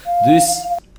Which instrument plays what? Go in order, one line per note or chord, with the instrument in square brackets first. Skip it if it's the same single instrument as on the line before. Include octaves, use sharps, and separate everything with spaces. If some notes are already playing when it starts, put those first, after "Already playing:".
[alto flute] F5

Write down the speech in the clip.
Dus,